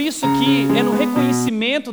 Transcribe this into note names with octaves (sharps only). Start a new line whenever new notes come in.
C#3 A#5
C#3
G#3
B3
B2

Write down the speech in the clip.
isso que é no reconhecimento